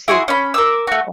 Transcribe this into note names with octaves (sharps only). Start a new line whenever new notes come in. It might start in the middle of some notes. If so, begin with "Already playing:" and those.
E4 F#4 G#4 C6
C#4 B5
A#4 D6 E6
A3 F#4